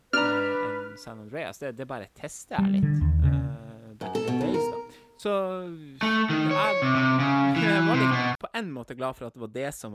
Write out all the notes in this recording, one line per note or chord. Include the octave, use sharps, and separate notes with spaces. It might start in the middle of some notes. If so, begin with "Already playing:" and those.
D4 B4 A#5 F6
G3
D3
D#2
C#3
F#2
A4
B2
D#2
A#4
A3
D#3
C#5
C#5
C3
C3
C#3
E3
C3
B2